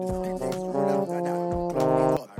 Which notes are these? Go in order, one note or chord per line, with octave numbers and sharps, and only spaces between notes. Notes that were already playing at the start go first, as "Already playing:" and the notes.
Already playing: F#3
C3 F#3
C#3 G3
F3
C3 D#3